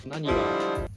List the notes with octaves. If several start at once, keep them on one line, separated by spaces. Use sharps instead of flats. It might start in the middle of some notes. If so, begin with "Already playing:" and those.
D3 F3 G3 G#3 E4 C5